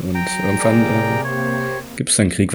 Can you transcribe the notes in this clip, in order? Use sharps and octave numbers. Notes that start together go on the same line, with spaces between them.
F#3 G5 A#5
C3 A#3 G#4 A#4 D5
G4 C5 C#5